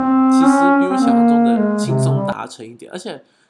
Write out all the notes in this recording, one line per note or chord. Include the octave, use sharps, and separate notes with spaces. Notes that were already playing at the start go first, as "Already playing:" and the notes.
Already playing: C4
C#4
C4
A#3
G#3
C3
G3